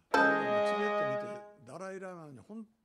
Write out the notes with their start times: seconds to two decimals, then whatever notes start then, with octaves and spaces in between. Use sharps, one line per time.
0.14 F3 G#3 C#4 A4 D#5 A5 D#6 G6